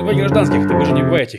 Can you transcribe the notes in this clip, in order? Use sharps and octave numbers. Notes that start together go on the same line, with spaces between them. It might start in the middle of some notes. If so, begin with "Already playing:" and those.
Already playing: F2
C#3
G1
G1
F2
C3